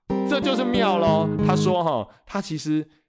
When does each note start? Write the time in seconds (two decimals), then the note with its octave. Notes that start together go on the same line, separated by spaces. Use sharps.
0.10 G3 C4 G4 A#4
0.42 G3 D4 F4
0.74 G3 D4 F4
1.07 G#2 D#3 G#3
1.39 G#2 D#3 G#3